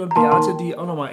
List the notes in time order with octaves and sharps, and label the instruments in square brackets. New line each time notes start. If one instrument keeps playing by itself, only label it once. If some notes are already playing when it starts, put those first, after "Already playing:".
[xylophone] A#5
[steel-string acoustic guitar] A#3 [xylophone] A5 C6
[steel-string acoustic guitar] D#3 [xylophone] A5 C6